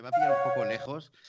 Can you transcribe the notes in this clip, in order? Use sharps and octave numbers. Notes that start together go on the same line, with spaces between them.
F5
F#5
C#5